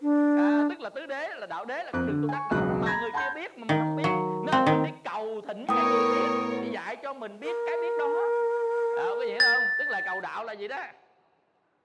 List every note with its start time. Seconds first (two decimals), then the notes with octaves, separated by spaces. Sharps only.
0.02 D4
1.93 F2 F#6
2.08 D3
2.29 G#5 C#6
2.51 E1 C#2 F#3 F#6
2.86 A#5 B5 G#6 A#6
3.13 F#5 A5 B5 C6 G6
3.69 D#3
4.04 F#3
4.52 C4
4.66 D#3
5.69 A2 B3 A#4 C#5 G5 D#6
7.43 A#4
9.40 A6